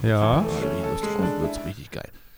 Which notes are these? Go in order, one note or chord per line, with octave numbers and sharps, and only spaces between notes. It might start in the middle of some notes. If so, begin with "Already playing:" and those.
E3
A3
C#4
A4
G#3
D4
E4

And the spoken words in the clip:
Ja. Super, richtig Lust drauf. Wird's richtig geil.